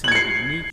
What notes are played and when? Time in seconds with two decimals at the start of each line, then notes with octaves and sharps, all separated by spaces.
0.04 F#7
0.08 G#6
0.12 C#7
0.15 C7